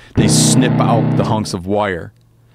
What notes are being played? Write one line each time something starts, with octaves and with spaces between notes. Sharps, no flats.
B2 D#3 A3